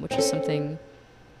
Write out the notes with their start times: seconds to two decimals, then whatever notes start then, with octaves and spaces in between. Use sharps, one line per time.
0.11 C4
0.13 D#4
0.16 C#4
0.18 A4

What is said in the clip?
which is something